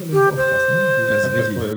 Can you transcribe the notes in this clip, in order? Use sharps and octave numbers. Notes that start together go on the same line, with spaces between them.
G4
C5